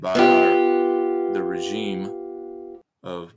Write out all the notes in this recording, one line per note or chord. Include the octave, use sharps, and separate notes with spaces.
B3 F4 G4